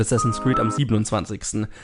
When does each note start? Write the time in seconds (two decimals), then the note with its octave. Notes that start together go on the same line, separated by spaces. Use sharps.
0.17 G#3 C4 D#4 G#4 D#6
0.54 E6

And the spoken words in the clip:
Assassin's Creed am 27.